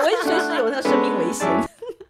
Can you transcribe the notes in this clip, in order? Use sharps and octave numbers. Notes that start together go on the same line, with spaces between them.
A3 D4 F#5
G#3 B3 C#4 D4 A4 B4
F#2 F#3 E4 G#4 D5 A5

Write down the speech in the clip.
我也随时有那个生命危险。